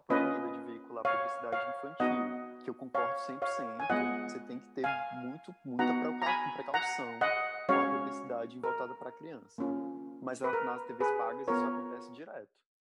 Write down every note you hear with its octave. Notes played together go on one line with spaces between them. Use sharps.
A#3 C#4 F4 B4 D#5
C#5 F5
C#5 F5
B3 D#4 F#4 D#5 F#5
C#5 F5
C#5 F5
G#5
G#3 B3 F4 D#5 F#5
F5 G#5
B3 D#4 F#4 F#5 A#5
A#5
G#5 B5
F#5 A#5
D#5 F#5
G#3 C#4 F#4 C#5 F5
A#4
A#3 C#4 F4
B4
A#4
G#4 B4
B3 F4 A#4 C#5